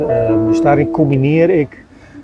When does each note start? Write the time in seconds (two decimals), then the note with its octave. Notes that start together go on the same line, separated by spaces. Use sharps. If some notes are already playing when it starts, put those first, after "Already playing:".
Already playing: D5
0.09 A#4 E5
0.29 E4
0.47 E4